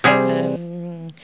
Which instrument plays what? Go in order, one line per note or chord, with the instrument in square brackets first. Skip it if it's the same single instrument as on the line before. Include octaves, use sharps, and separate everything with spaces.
[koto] C3 G3 G#4